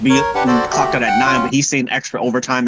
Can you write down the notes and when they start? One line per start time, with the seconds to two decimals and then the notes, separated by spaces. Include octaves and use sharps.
0.10 A#4 C#5
0.35 D4 G4 B4 F#5
0.47 F#4 A4 C5 D5
0.72 A3 F#4 G4
1.07 F#5 G5
1.25 C#4 F4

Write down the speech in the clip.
to be mm, clocked out at nine, but he's saying extra overtime.